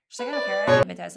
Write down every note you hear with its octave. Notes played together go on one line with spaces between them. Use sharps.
B4
D5
B2 G#4 C#5